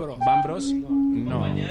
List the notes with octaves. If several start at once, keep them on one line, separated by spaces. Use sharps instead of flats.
G5
C#4
C#4
G1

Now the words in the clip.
Hasbros. Bambros. No.